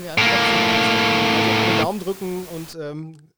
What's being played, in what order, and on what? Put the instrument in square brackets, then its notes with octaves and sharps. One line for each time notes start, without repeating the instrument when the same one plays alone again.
[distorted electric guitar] A2 A#3